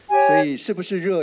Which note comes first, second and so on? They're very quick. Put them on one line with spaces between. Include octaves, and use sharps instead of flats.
G#5 G4 C#5